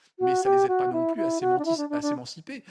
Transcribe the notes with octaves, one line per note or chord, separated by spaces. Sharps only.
F#4
G4
F#4
E4
E4
F#4
D4
E4
D4
D4
D4